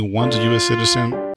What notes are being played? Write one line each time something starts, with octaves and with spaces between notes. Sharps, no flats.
A3 D4 F4 A4
G3 D4 G4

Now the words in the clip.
one's a U.S. citizen,